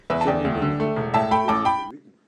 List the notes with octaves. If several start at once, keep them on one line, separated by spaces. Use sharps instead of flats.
E2 B4 E5
A5
E2 D5 G5
D2
D3
A3
E1
A2 E5 A5
A3 G5 B5
A1 A5 D6
G5 B5